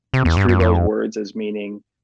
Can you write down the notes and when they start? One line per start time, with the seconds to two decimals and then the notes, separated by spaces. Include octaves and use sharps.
0.14 C3
0.25 E2
0.37 G2
0.49 F#2
0.60 F2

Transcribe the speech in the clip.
construe those words as meaning